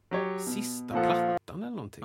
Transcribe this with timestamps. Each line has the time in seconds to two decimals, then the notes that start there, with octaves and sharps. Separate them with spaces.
0.11 F#3 G4 C#5
0.47 B2
0.94 A#2 F3 A4 F#5